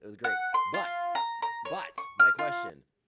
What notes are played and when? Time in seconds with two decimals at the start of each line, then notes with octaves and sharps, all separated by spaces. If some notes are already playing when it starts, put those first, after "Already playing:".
0.24 F#5
0.54 C6
0.74 F4
1.15 A#5
1.42 A#5
1.65 C#5
1.98 C#6
2.20 F6
2.39 F4